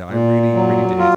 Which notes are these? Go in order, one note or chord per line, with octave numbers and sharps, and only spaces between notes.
A#2
F#3
F4